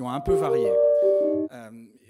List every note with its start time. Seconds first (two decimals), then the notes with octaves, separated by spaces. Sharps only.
0.09 F5
0.27 G4
0.46 A#4
0.65 D5
0.83 D5
1.02 G4
1.21 D#4